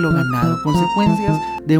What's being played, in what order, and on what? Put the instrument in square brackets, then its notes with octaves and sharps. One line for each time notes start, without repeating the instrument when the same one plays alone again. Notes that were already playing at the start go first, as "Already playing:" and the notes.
Already playing: [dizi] F6
[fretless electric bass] E3
[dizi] D#6
[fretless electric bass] E3 [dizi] E6
[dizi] B5
[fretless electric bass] F3 [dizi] A#5
[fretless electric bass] E3 [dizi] A5
[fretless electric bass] D#3